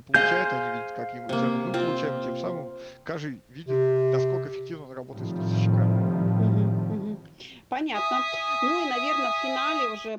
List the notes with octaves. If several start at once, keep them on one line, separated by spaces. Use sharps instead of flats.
G#4 C5 D#5 F5 G6
C3 A#3
C4 F4
C3
A2 C3 D#3 F3 G3
E5 G#5 D#6